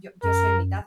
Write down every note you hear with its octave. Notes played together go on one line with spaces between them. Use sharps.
F#2 A#4